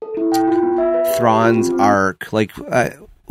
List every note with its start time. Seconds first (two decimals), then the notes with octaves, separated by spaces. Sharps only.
0.02 A4
0.17 E4
0.32 G5
0.48 F4
0.63 B3
0.78 E5
0.94 B4
1.10 G4
1.26 G4
1.41 F4
1.56 C4
1.72 C4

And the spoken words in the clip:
Thrawn's arc, like uh,